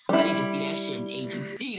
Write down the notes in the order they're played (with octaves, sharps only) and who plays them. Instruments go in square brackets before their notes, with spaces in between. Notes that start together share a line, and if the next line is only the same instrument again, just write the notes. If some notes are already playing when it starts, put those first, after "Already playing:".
[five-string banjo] G3 E4